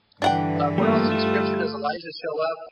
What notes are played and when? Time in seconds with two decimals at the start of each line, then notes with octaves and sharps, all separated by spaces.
0.22 G2 D3 E3 D4 F#5 G5
0.78 G3 A3 A#3 F4
1.12 G3 E5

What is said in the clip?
Uh, where else in Scripture does Elijah show up?